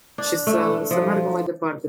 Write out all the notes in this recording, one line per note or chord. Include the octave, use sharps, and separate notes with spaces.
D4
A3
F3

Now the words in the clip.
și să, să meargă mai departe.